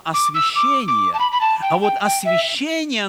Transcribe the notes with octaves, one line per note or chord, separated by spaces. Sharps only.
D6
E6
D6
D6
A5
B5
B5
A5
G5
G5
G5
E5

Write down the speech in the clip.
освящения. А вот освящение